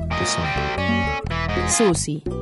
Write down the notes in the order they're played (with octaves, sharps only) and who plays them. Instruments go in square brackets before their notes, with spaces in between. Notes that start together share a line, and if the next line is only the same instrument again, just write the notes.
[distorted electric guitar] A#2 D#5
G3 C4
C#4
E3
G#2 G#3
F4 G#4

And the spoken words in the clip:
que soy. Susi,